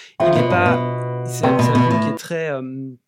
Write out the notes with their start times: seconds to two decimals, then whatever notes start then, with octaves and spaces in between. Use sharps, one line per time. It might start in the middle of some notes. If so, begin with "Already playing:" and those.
0.20 F3 F4 C5 E5 G5 C6
0.35 B2
0.50 G2
0.66 B2
1.43 C3 B4 D5 G5 C6
1.59 B2
1.75 B2
1.91 A2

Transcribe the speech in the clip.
il est pas c'est c'est un film qui est très euh,